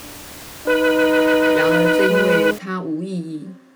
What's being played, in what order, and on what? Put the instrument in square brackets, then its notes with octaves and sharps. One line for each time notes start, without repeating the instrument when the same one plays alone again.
[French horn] D#4 [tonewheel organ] B4
[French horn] G#3